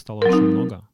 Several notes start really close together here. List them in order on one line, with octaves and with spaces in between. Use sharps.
A#4 F#3 C4 D#4